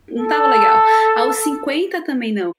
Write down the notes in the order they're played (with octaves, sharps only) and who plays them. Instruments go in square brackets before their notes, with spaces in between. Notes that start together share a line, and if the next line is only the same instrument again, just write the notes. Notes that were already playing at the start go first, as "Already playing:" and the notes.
[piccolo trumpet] A4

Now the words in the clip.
não tava legal. Aos 50 também não.